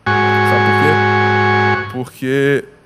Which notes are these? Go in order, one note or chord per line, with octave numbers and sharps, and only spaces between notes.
G#2 F#4 G#5 C#6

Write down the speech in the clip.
Sabe por quê? Porque